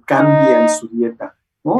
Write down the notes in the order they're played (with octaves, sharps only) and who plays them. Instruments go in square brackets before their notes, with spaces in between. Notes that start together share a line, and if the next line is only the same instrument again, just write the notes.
[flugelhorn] D#4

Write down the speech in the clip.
cambian su dieta, ¿no?